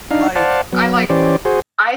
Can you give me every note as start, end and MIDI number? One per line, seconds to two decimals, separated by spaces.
0.11 0.28 62
0.11 0.28 63
0.11 0.28 77
0.35 0.61 72
0.35 0.61 74
0.35 0.61 77
0.35 0.61 78
0.35 0.61 81
0.72 1.05 54
0.72 1.05 59
1.10 1.36 52
1.10 1.36 61
1.10 1.36 67
1.10 1.36 72
1.10 1.36 74
1.45 1.60 66
1.45 1.60 68
1.45 1.60 72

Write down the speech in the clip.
like I'm like, I